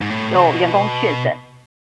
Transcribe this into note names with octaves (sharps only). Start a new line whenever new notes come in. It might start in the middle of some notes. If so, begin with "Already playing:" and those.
G#2
A2
C#3
B2